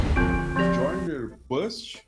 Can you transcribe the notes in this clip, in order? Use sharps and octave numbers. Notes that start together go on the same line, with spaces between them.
D3 F3 C4 F4
F3 C4 G4 D5